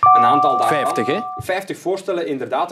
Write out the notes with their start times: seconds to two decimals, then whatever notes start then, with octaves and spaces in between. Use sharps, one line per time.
0.03 F#5 D6